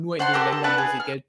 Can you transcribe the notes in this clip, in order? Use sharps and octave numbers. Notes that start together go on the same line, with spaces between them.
C5 F#5 A5 C6
G4 A4 A#4
A4
D4 B4 F#5 A5
G#4
F6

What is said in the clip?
nur in den Ländern, wo sie Geld